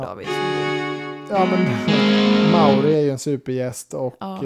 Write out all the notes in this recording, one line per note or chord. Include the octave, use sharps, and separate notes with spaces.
D3 F#4 G#4
F#3 G#3 B3
G#3 A#3 C4
A#3